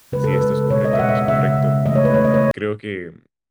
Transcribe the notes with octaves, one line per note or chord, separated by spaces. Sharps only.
C#3 G#3 B4
A4
B4
C#3 G#3
B2 G#3 C#5
D#5
E5
B2 G#3 F#5
E5
C#3 G#3 E5
C#3 G#3
C#3 E3 A3 D#5
C#5
B4
C#3 E3 A3 C#5
D#5
C#5